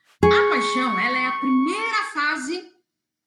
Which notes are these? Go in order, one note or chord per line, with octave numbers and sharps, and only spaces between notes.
G#4 C#6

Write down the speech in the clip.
A paixão, ela é a primeira fase